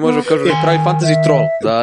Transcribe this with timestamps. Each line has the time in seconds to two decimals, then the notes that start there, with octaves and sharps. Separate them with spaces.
0.03 B3
0.25 B4
0.50 D#3 G#5 C6
1.03 E5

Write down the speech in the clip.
možemo kažu da je pravi fantasy troll. Da,